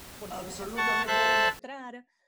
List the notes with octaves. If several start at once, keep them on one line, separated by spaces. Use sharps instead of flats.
F#5 A5 C#6
A4 C5 E5 A5 F#6